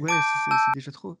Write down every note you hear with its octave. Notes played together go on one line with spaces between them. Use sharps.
A5 D6 G6 D7
A5 E6 G6